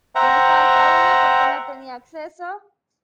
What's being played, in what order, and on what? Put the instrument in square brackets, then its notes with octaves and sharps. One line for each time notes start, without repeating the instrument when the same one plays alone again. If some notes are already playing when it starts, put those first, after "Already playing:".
[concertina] C5 E5 F#5 G5 A#5